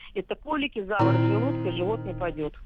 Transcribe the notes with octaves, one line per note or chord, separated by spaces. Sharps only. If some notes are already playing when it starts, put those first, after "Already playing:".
A#2 D#3 C4 E4 A#5